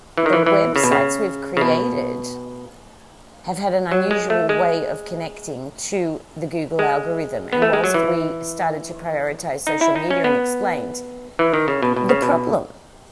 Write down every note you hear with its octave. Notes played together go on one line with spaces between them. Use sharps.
E3
D#3
E3
E3
C#3
B2
C#3
C#3
B2
F#3
G#3
A3
G#3
G#3
B3
A3
G#3
F#3
E3
D#4
E4
D#4
C#4
B3
E3
D#3
C#3
B2
B2
C#3
B2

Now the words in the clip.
the websites we've created have had an unusual way of connecting to the Google algorithm. And whilst we started to prioritize social media and explained, the problem